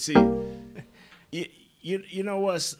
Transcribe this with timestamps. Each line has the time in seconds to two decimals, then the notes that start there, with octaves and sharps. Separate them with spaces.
0.15 C2 G3 A#3